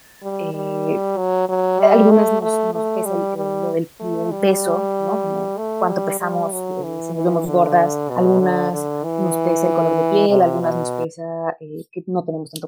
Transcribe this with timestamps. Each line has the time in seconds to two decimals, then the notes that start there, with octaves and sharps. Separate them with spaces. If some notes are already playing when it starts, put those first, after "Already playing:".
0.23 G3
0.54 G3
1.17 F#3
1.49 F#3
1.80 G3
2.11 A3
2.43 A3
2.74 A3
3.05 G3
3.37 G3
4.00 A3
4.31 G3
5.58 A3
5.89 G3
6.20 G3
6.52 F#3
6.83 E3
7.15 E3
7.46 D3
8.09 B2
8.40 D3
8.72 D3
9.04 E3
10.29 C3
10.61 B2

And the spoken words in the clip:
Eh, algunas nos, nos pesa lo del, peso, ¿no? Como cuánto pesamos, eh, si nos vemos gordas. Algunas nos pesa el color de piel, algunas nos pesa eh, que no tenemos tanto